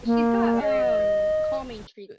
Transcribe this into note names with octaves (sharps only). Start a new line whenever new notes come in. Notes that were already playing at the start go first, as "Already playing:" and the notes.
A#3
D#5